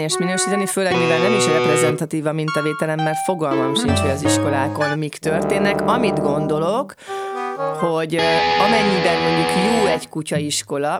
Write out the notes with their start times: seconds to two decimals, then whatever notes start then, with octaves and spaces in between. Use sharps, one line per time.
0.08 F#4
0.91 F#4 B4
2.48 C#6 F6
2.99 G5
3.51 E4 A4
3.88 F#2 D5 E5 G5 E7
4.25 G#2 D#4 C#5 G#5 G#6
4.80 D5 G#5 F#6 G#6 A6
5.24 D2 D#3 G3
7.09 G4
7.34 B3
7.57 D#3 C#4
7.79 C5
8.19 B3 G#4